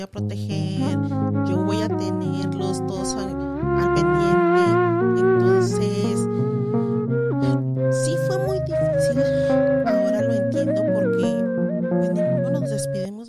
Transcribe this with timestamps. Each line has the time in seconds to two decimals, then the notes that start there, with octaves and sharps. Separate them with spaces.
0.18 G#2
0.51 D#3
0.77 C4
0.86 G#2 D#4
0.90 C#4
1.09 C#4
1.13 C4
1.21 G#2
1.33 C#4
1.55 F#3 D#4
1.90 F4 F#4
1.94 D#4
2.25 D#3 C#4
2.59 C4 F#4
2.93 C#2 C4
3.29 C#2 C#4
3.63 C#2 F4
3.97 D#3
4.32 F3
4.66 A#2
5.01 A#3 F#4
5.36 A#2
5.70 F#3 G#4
6.04 A#3
6.39 C3
6.74 A#3
7.08 C3 A#4
7.32 C#4
7.42 C3
7.77 C3 C5
8.12 D#3
8.46 D#2 D#5
8.69 D#5
8.81 D#3
8.93 C#5
9.15 C4 C#5
9.50 C4
9.84 A#3 F5
9.89 D#5
10.19 A#2 C#5
10.54 D#4 C#5
10.66 C#5
10.71 D#5
10.88 F#3 C#5
11.05 A#4
11.23 A#3 C#5
11.46 C5
11.58 F3
11.69 D#5
11.82 C5
11.91 F3 C#5
12.15 D#5
12.26 C3
12.38 C#5
12.61 C#3 C#5 D#5